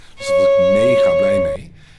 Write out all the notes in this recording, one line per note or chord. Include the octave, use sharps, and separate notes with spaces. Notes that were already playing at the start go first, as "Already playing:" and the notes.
C#5